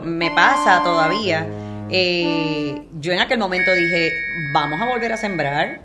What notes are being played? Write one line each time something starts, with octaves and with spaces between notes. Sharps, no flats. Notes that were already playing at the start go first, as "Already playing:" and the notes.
D4 C6
G#2
D4
G#6 A#6 C#7 D7